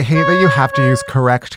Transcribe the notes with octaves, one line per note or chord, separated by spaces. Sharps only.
C#5
C#5